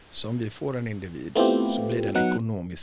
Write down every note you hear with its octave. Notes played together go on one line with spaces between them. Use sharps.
A3 B3 C4 E4 F4 G4
F#3 B3 D#4 F#5